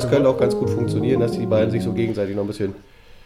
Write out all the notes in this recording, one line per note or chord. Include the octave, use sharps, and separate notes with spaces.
D#5
C#5
C5
A#4
G#3 G#4
G#2 A#4
A#4
D#3 G#4
F#4
G#3
F4
F#3
F#2
F#3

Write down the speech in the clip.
Das könnte auch ganz gut funktionieren, dass die beiden mhm. sich so gegenseitig noch ein bisschen.